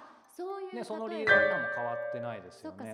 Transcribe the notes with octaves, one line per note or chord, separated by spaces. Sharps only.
C#5 D5 G6 A6 B6